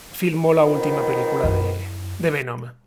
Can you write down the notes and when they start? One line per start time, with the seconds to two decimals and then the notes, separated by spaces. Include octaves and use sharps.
0.62 F2 D#3 B3
1.44 F#2 E4